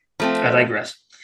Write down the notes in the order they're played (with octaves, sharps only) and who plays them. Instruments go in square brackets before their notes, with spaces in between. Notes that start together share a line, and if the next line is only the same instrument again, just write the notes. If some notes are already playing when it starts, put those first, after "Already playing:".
[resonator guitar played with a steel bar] F3 A3 C4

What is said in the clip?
I digress.